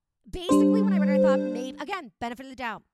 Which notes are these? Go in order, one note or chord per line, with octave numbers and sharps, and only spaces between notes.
G3 D4 C5